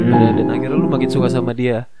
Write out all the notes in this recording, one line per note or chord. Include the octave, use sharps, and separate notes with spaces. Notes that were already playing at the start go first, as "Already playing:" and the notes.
Already playing: F3
D#3 G#5
C3
C3
F3
C3
F3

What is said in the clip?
gimana dan akhirnya lu makin suka sama dia.